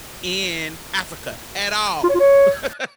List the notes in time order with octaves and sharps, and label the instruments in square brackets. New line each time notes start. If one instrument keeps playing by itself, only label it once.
[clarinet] F4
C#5
F4
C#5